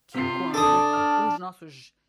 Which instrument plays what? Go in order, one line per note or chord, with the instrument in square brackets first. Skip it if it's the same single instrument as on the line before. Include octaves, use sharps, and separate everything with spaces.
[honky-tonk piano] C3 C7 [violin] F4
[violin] D4 [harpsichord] A4 D#6 [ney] A5
[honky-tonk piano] F6